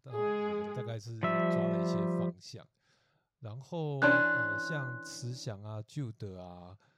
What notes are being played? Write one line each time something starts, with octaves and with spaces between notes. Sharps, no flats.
G#3 G#4
F3 G3 E5
E3 C#4 D4 C6 F#6